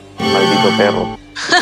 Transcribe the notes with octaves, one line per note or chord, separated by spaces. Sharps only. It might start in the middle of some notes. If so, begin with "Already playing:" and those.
C3 A3 G4 A4 C#6 F#6 G6
A2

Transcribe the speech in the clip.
Maldito perro.